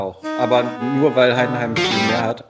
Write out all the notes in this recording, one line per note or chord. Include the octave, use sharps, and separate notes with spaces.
D#4
B3
G#4
B3
D3
F#2
F3
F#3
G3 C4
F3